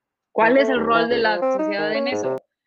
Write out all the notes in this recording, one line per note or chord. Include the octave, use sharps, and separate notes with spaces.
E3
A3
D#2
E3
C#2
F3
C4
D#4
D#3
C#4
G#2
C3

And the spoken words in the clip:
¿cuál es el rol de la sociedad en eso?